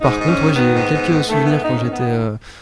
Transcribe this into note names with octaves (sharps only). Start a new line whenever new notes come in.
G#2 D#4
G#2
C#4
D#3
D#3 B3
G#2
G#2
D#3 B3
D#3 A3
G#2 B3
G#2 D#4
D#3 C#4
B3
D#3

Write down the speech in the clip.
Par contre, ouais, j'ai quelques souvenirs quand j'étais. euh,